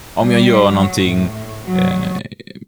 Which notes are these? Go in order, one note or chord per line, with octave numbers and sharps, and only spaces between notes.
G3
F#3
A2
F#3